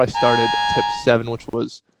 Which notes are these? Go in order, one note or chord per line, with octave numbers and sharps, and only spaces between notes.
G#5 A#5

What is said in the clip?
I started tip seven, which was